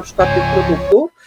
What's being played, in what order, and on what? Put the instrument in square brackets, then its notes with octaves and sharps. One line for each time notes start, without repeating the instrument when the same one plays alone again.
[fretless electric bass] C#2 G#2 [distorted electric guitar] F3 C4 [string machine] C#5 [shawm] G#5